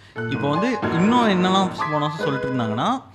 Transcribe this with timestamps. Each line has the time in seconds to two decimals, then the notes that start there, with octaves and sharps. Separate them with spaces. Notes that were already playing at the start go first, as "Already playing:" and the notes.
0.16 A4 F#6
0.32 F#1 D#7
0.54 D5 G#5 C6
0.82 G#1 F2 A#2 F#4 F6 G#6
1.78 A5 C6 D6 D#6 G#6 B6
2.19 G#3 B4 F#6